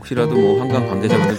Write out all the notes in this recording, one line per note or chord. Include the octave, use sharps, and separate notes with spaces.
D#3
G4
A#2
D#3 F3 A#4 B4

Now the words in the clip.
혹시라도 뭐 한강 관계자분들